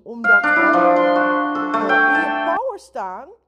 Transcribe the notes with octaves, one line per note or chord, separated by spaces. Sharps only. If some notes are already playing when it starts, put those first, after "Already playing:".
F5
D4
E4
F3
C6
F#4
A4
A3
G5
A5